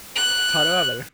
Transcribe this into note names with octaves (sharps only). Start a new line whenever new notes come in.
F#6